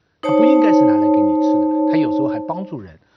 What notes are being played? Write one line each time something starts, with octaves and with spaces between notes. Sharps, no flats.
D#4 C5 C#5 A5